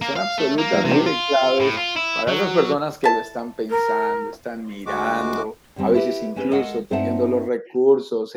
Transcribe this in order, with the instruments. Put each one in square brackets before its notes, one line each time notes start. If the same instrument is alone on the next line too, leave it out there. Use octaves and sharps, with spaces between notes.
[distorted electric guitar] A#3
F5
A3
A#3
C3
F4
A2
F4
E4
F#3
[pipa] E4 A5
[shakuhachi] A#4
[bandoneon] D2 G#3 F#4 D6
[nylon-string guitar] D#2 D3 G3 C4
E4 G4 A4 B4
A3 C#4 G4 B4
G#3 A4 A#4 D#5 F5 F#5
G2 C4 D#4 E5 F#5 A5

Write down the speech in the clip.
son absolutamente claves para esas personas que lo están pensando, están mirando, a veces incluso teniendo los recursos